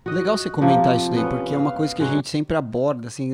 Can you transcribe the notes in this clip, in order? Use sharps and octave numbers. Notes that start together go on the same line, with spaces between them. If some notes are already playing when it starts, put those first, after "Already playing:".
F#4 D#5
C3 F3 A#3
B3 C#4
F5
F#3 G#3 C#4 F#4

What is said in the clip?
Legal você comentar isso daí, porque é uma coisa que a gente sempre aborda, assim,